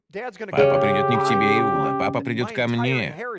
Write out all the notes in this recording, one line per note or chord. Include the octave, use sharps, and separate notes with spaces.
C#3 C#4 G4